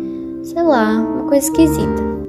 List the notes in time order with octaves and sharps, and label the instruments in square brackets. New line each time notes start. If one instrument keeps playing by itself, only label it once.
[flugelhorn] A3 [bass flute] D#4
[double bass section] D2 [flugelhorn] A#4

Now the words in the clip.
Sei lá, uma coisa esquisita.